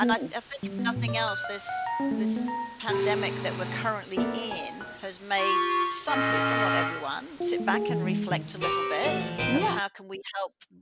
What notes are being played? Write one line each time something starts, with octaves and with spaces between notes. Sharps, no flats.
G3
B3
A#2
D5
F#6
F5
F#5
A#5
C#4
A3
B3
A#5
B2 A3 G4 B5
A#3 B3 A4 D5 E5
G#5
F#6
F4 G4 C#6
A#2 C#4 A4 D#5
F4
A3
G#4
E3
G#3
D#3
C4 G4 B4 C#5 A#5
A1 F#4 A4 E5
F3
F2 D#4 B4 C5 G5
F3 G4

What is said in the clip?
And I, mm-hmm. I, think, if nothing else, this this pandemic that we're currently in has made some people, not everyone, sit back and reflect a little bit of yeah. how can we help